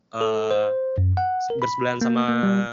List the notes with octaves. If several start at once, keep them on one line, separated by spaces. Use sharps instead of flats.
A4
C5
F#2
F#5
A#4
B5
A#3
A#3
G3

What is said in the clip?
uh, bersebelahan sama